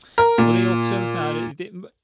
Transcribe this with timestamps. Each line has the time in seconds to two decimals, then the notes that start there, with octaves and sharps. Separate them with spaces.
0.18 A#4
0.38 A#2